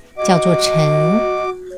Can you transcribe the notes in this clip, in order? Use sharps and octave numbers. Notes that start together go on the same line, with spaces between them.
F#4 D#5 D6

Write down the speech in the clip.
叫做臣，